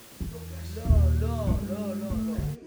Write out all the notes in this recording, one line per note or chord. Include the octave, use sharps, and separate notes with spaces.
E2
D#2 A#2
G2 G#3
A3
D3